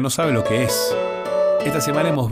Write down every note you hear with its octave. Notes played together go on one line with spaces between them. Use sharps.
A3 D5
C#5
A3
B4
F#3 A4
F#3 D5
A3 E5
F#3 D5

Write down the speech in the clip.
no sabe lo que es. Esta semana hemos